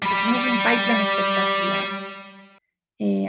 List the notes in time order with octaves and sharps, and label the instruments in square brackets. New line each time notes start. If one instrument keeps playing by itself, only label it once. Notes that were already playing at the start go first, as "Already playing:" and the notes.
[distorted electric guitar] G3 B5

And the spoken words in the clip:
teníamos un pipeline espectacular. Eh,